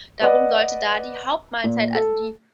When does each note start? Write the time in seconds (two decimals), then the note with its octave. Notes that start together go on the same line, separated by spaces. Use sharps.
0.21 B4 D5 D#5 F#5
1.64 A#2
1.95 A4